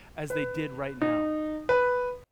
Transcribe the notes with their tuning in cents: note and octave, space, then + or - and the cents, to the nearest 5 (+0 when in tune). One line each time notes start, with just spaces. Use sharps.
B4 +15
D#4 -20
B4 +0